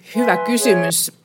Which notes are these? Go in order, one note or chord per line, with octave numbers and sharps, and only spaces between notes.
B4 E5 G#5 C6
G#4 C#5 E5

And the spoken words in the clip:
hyvä kysymys.